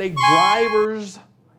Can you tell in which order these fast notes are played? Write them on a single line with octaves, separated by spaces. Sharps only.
C#6 C6 G#5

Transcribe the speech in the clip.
a driver's